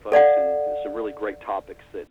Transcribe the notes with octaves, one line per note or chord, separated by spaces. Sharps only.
A4 D5 F5 F#5